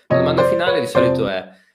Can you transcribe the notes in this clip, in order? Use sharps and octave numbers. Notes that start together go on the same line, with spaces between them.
F2 C3 F3 C#5 D#5
C5 D5
B4 C#5
F2 C3 F3 C5 D5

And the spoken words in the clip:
La domanda finale di solito è: